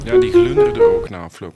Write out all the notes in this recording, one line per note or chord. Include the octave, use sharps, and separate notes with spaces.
F#4
F4
G#4
A#4